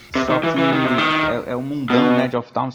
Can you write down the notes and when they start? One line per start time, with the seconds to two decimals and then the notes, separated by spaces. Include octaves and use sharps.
0.15 C3
0.29 D#3
0.43 E3
0.58 E3
0.73 D#3
0.85 C3
0.98 D#3
1.90 B2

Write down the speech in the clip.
Só que é, é um mundão, né, de oftalmo.